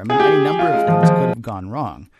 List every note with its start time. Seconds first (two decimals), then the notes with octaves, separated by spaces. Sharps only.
0.10 G#4
0.20 G4
0.59 F4
0.74 G#3
0.88 F3
1.03 F3